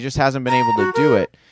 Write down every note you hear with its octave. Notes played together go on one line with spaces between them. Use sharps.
A#5
F#4
A#4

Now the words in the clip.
just hasn't been able to do it.